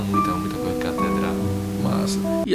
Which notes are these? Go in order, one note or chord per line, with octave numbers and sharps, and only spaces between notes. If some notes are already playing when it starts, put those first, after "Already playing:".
D#3 D6
B3
G3 C#6
G2
G3
E4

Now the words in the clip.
muito, muita coisa de catedral. Massa. E